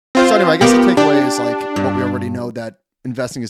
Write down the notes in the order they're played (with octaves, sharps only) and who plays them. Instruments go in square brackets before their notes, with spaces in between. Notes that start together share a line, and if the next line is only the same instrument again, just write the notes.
[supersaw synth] C4 F4 C5
[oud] B3 F4 A#4 [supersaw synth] G4
[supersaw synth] D4 [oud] G4
[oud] G2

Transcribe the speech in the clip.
So anyway, I guess the takeaway is like what we already know that investing is